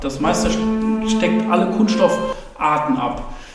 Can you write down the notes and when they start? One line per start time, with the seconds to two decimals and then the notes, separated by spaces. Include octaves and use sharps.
0.23 A3
1.87 C5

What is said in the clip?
Das Meister steckt alle Kunststoffarten ab.